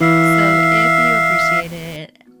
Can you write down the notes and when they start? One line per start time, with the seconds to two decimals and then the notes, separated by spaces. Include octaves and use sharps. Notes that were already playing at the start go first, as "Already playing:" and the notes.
0.01 E3 E5 F5